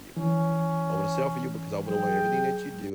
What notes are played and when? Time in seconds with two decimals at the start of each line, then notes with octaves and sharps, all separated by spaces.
0.17 E3 C#4
1.88 F#3 G#4 G5